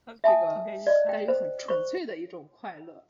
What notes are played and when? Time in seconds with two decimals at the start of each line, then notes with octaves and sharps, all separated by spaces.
0.24 E5 G#5 A5 D#6
0.87 D5 D#5
1.09 G5
1.28 C5
1.68 C5 C#6